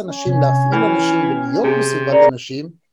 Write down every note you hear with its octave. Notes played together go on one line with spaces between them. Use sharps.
C#4
C3 C#4
E3 C#4 G5 F6
C3 G#4
C#3 A#4 D5